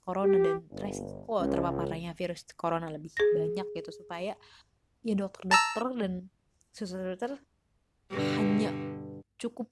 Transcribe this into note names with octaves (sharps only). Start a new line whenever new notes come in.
G4
G1
C#2
G#4 A#6
A5 A#5 E6
G2 B2 D3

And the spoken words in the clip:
corona dan resiko terpaparnya virus corona lebih banyak gitu supaya ya dokter-dokter dan suster-suster hanya cukup